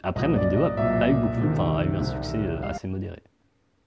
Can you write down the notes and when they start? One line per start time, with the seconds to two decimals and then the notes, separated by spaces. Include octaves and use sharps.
0.15 C2 A#2 F#3 D#5
0.36 D5
0.56 D#5
0.77 C2 A#2 F#3 E5
1.39 C2 C3 D#3
2.00 C2 C3 D#3
2.63 G3 F5